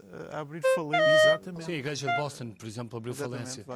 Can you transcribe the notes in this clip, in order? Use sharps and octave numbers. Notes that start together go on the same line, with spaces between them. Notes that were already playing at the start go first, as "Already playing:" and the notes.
C5
F5
D#5
F5